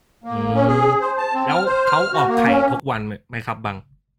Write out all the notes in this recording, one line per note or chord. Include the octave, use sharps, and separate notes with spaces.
A#3
C#4
G#4
C5
A5
C4
F6
C5
F6
F#4
A#3
C#4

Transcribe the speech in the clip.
อืมแล้วเขาออกไข่ทุกวันไหมไหมครับบาง